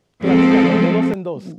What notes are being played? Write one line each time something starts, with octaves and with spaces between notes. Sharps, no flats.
F3 G#3 C4 A4